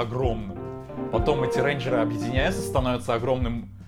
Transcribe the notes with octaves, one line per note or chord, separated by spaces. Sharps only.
F3 F4
C3 C4
D3 D4
C3 C4
F3 F4
G3 G4
A#3 A#4
C4 C5
A#3 A#4
F3 F4
D3 D4
F3 F4
G3 G4
A#3
G3